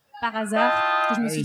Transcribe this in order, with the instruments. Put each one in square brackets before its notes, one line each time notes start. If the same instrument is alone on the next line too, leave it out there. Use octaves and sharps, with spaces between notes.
[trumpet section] E4 F4 A5 [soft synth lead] D#5 [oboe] G5 [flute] D#6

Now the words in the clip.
par hasard que je me Ah suis oui.